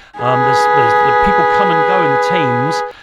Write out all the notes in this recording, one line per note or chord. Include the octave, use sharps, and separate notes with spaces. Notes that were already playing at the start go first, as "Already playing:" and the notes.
G#4 B4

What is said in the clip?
Um, there's there's the people come and go in the teams